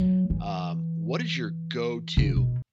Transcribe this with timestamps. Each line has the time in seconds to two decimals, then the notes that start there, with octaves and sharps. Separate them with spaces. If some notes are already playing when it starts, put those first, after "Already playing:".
Already playing: F#3
0.30 E3
2.17 C#3
2.36 B2